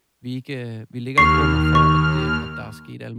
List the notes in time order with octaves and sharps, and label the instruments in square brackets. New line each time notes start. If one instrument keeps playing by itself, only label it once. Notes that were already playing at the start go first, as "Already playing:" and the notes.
[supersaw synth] D#2 F6 [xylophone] C#6 C7
[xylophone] C#6